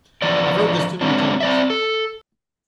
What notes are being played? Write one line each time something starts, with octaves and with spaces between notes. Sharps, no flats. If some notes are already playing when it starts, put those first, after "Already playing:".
D3 E3 F3 D5
D3 F#3 G#3 C4 D4
C4 D5 E5
A4